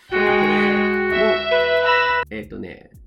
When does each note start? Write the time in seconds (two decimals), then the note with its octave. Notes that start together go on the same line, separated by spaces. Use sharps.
0.11 G#3 F#4 G5
1.12 E5
1.51 B4
1.86 B5 E6 A#6